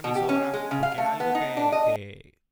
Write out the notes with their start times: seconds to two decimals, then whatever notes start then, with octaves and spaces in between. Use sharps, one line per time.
0.04 B2
0.15 G4
0.29 C#4
0.53 G#3
0.71 C#3
0.83 F5
0.98 A3
1.20 B3
1.35 D#4
1.57 D4
1.72 D#5